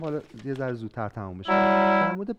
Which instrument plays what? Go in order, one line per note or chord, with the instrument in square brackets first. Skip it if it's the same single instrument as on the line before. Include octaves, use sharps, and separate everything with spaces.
[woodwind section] F#3 G3 E4